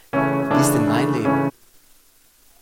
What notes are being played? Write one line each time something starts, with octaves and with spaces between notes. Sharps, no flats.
C#3 E3 A3 C#4
C#3 E3 A3 D4
C#3 E3 A3
C#3 E3 A3 C#4